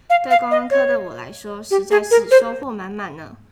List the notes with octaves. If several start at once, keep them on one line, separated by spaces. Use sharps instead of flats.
F5
F5
D#5
C#5
G4
G#4
A#4
C5